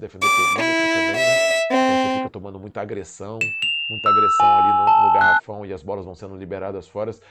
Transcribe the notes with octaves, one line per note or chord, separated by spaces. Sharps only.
D6
E4
E5
C4
E7
F7
E6
G#5
A5
F#6